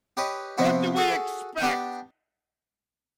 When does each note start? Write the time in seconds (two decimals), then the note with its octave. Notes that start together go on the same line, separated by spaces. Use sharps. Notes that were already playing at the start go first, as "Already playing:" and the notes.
0.17 G4 B4 C#5 D#5
0.58 C3 F3 B3 C4 E4 F#4
0.96 F#4 G#4 A4 F#5
1.62 B3 D4 G4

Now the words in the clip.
What do we expect?